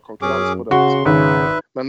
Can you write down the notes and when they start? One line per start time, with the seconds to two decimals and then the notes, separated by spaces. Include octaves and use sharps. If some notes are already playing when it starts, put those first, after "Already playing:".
0.22 F#2 C#4 G#4 D6
0.71 C#3 F#4 C6
1.05 G#1 C#3 B4 E5